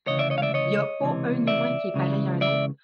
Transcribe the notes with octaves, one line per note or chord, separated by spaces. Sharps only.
D2 C#3 E3 C#5 D#5
D5 E5
C#5 D#5
F5
D5 E5
C#5 D#5
C#2 C3 E3
D5 E5
C#2 C#3 E3
D5 E5